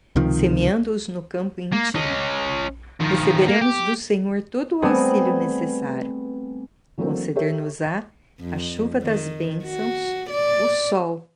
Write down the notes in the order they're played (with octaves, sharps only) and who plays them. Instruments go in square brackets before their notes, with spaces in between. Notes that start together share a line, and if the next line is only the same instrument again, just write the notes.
[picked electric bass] C#2 C3 D#3 F3
[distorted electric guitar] A#3
C#4 D#5
D#3 F3
A#3
G4
[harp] G3 A3 B3 C4 G#4
[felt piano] E3 F#3 A3 A#3 C4 D4
G4 A4 A#4 C#5 E5
[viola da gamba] F2
D#3
F#4
D5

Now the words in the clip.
semeando-os no campo íntimo, receberemos do Senhor todo o auxílio necessário. Conceder-nos-á a chuva das bênçãos, o sol